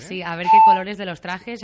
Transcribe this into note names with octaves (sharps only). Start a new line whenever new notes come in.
A5